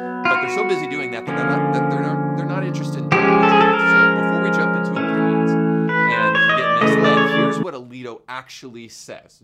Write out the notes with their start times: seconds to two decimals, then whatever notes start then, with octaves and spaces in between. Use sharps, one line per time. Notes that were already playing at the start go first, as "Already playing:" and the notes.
Already playing: F#3 B3
0.25 F4
0.35 F#4
1.27 D3 F3 A#3 C#4
3.12 F3 G#3 C#4 G4
3.43 A4
3.52 G#4
3.61 A4
3.73 A#4
4.96 E3 A3 C#4
5.89 B4
6.12 C5
6.35 C#5
6.49 D#5
6.58 D5
6.81 C#3 E3 A3 D#5
7.04 D5
7.17 C#5
7.28 D5